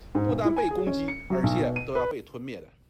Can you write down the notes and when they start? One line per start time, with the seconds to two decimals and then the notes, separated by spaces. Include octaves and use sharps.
0.15 G#2
0.29 B1
0.45 E4
0.56 G#5
0.71 G#4
0.87 C#4
1.08 C#7
1.30 F#3
1.43 B1
1.60 B2
1.76 D#7
1.95 B4